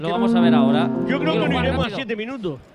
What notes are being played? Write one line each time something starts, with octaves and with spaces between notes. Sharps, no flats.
A#3
C3
C3
F3
E3
E2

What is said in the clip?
Lo vamos a ver ahora. Yo creo Digo, que no Juan, iremos a rápido.